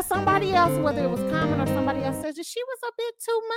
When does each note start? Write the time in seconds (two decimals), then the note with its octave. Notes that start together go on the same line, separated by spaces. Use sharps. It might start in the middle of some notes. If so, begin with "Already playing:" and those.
0.14 G2 D#4 G4
0.27 D3 D#4 G4
0.49 G2 A#3 D4
0.65 D3 C4
0.83 G2
0.91 A#3
1.00 F3
1.16 G3 C4
1.33 D#3
1.41 A#3 D4
1.49 G2
1.66 G2 C4 D#4
1.84 G2
2.00 D#3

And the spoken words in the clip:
Somebody else, whether it was Common or somebody else, says she was a bit too